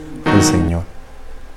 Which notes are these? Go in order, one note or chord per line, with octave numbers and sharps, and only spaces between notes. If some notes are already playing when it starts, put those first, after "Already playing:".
Already playing: D#3
B2 D#3 F#3 D#4 F#4
G#2